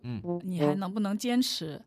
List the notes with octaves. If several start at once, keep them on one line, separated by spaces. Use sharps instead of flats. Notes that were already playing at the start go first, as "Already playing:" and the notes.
F3
D3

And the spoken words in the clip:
嗯，你还能不能坚持？